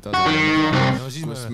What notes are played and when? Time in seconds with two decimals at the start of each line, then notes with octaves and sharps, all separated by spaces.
0.14 F#4
0.26 D#3
0.73 C2 C4